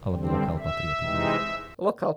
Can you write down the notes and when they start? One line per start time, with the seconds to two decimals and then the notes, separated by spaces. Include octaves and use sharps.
0.11 G2 D3 G3 C4
0.58 E5
1.03 C3 E3 G#3 C4 D#4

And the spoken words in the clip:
alebo lokál patriotizmus? Lokál